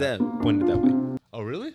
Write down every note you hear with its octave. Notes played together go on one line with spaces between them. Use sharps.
A#3
D4
F4
C3